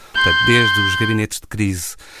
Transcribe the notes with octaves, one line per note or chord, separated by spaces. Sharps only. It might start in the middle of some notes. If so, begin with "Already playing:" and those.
C6 G6